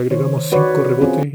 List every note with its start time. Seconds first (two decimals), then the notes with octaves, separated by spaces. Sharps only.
0.10 D#3 C5 C#5
0.52 F#4 B4 C#5 D5
1.01 C4 C#4 F4 G#4